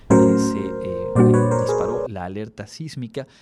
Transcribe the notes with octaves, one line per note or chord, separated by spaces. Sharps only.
A2 F#3 A3 C#4 F#4 A#4 C5
A#2 G3 A#3 D4 F#4 C5 D5
B4 C#5
A#4 C5
G#4 A#4